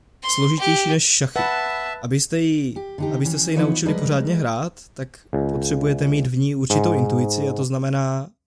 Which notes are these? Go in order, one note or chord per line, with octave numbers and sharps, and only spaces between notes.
C6
G4
B4 E5 F#5 A5
G4
D3 D#4 G4
E3 C#4
E3 F3 B3 D#4 B4 C#5
F3 G3 G#3 A#4 B4 D#5
C#2
G#2